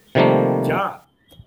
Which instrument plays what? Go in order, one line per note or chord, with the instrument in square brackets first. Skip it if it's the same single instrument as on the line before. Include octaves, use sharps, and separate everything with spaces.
[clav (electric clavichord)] C3 D#3 F3 G3 A3 A#3